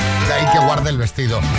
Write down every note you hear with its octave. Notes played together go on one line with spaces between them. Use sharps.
A3 A#4 B4
F5 A5
C4 E4 G#5
E5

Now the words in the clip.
de ahí que guarde el vestido.